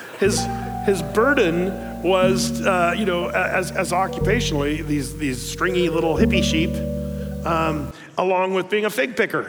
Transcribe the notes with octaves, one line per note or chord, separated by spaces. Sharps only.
A#1 A#2 F#3 A#3
G5
G5
F#5
F#5
E5
D5
C#5
D2 D3 F#3 A#3
D5
B4
G1 F#2 D3 F#3 A#4
B4
B4
A#4
C#5
D2 D3 G3 A#3 C#5
D5
B4
D5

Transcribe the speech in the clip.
his his burden was, uh, you know, as, as occupationally these these stringy little hippie sheep um, along with being a fig picker.